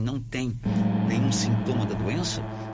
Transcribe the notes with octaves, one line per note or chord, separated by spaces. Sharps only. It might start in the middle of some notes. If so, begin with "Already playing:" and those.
A2 F#3 G#3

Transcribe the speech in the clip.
não tem nenhum sintoma da doença,